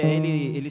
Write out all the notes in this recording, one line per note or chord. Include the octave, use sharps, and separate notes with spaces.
D#3